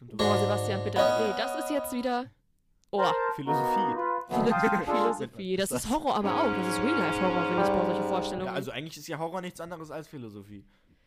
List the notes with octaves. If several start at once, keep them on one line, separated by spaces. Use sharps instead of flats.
G#2 D4 F#4
B3 C#4 C#5 D#5 F#5
A#4 C5 A5 A#5
A#3 B3 D#4 F#4
F4 B4
B2 D3 E3 F#3 A3 B3
F5 G5 A5 C6 D#6 G6
G#3 D4 F4 G#4 A4
G#2 C#4
G3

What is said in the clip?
Du Boah, Sebastian, bitte. Nee, das ist jetzt wieder. Oh, Philosophie. Philo Philosophie. Das ist Horror aber auch. Das ist Real-Life-Horror, finde ich, boah, solche Vorstellungen. Ja, also eigentlich ist ja Horror nichts anderes als Philosophie.